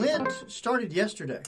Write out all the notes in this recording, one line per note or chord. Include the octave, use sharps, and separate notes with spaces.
E4
C4
C5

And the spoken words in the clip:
Lent started yesterday.